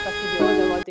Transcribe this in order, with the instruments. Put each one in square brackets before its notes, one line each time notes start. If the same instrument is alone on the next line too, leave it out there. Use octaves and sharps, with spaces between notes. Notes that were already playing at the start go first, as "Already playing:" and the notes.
Already playing: [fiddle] G#4
[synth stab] G#3 D#4 F#4